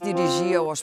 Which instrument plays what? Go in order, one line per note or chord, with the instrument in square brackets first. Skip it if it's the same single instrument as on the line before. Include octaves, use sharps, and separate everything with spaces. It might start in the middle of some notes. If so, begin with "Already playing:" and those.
Already playing: [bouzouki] F3 F4
[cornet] C4